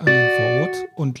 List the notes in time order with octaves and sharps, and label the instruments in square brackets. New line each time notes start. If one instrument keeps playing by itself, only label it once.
[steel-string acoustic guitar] F#4 [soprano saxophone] D5 [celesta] A6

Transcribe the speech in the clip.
an den Forward und